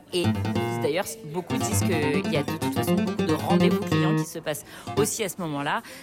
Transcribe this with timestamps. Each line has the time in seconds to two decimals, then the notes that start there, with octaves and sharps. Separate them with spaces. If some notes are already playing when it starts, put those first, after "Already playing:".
0.24 A2
0.35 G2
0.45 A2
0.55 A#2
1.50 C3
1.60 A#2
1.71 G2
1.81 A2
1.92 A#2
2.02 C3
2.14 G3
2.24 A3
2.35 D3
2.48 D#3
2.62 C3
2.76 A#2
2.87 F3
2.97 A3
3.07 G3
3.19 G3
3.29 D#3
3.39 A2
3.50 F3
3.60 F3
3.71 G3
3.82 F3
3.92 D#3
4.87 A#2
4.97 D3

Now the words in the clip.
D'ailleurs, beaucoup disent qu'il y a de toute façon beaucoup de rendez-vous clients qui se passent aussi à ce moment-là.